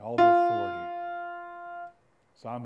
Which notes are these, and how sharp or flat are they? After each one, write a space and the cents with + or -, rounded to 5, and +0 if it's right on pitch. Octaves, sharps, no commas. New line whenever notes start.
F4 -5